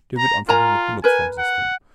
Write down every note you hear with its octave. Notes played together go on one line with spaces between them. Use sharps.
A#5
F4 A#4 G#5 A#5
A#4 B4 G#5
F#5